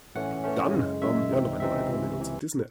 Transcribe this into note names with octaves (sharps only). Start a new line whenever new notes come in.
A2 E3 A3 C#4 F#5
A2 E3 A3 C#4
F#2 C#3 G#3
F#2 C#3 G#3 E5
C#2 C3 E3 C4 D#4
C#2 C3 E3 C4 D#4 E5
C#2 C3 E3
C3 E3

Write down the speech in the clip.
dann ähm, ja noch eine weitere Meldung zu Disney.